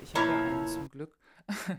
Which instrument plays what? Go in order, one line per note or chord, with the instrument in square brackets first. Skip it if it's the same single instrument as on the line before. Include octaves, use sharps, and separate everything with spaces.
[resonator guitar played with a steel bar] B2 F3 A#3 E4 C#5 A#5